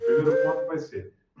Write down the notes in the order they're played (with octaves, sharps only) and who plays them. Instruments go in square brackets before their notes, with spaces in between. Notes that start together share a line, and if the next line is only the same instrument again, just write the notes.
[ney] A#4
A#4
C5